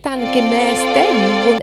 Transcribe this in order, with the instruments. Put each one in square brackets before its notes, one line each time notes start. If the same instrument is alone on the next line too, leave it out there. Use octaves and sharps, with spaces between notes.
[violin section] C4 F4 A4 D5